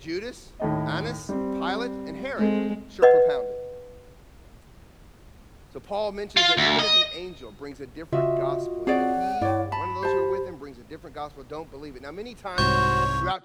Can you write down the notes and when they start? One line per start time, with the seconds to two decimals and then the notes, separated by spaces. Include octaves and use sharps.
0.60 D#2 A2 D#5
1.29 G3 C4
2.39 G#3 A3 C4
3.02 B4 D5 D#5 F#5
6.37 F4
6.57 D2
6.79 D#5
8.13 C#3 F4 F#4 D#5 E5
8.87 C4 G#4 C#5 D5 F#5
9.42 G2 E4 C#5 D5
9.72 A5 B5
10.02 G4 C5 A5
12.58 C2 G#2 F#4 C5 C#5 C#6 G6